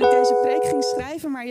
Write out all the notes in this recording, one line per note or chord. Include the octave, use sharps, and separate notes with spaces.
G#4 B4 F#5